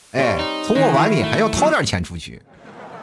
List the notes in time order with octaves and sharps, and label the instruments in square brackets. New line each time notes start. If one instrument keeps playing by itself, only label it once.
[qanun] G3 C4 [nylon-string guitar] C#5 D5
[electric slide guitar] D#4
[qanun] D#3 [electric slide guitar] E3 [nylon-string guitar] D#4
[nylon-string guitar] E4 [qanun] F#4 A#4 F5
[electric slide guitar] A3
[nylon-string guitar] F#3 G3 B3